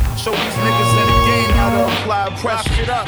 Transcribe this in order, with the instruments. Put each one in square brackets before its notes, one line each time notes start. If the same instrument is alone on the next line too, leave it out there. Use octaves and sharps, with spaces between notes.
[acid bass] A#2 [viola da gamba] C#5
[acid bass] A#3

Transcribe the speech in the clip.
Show these niggas in the game how to apply pressure.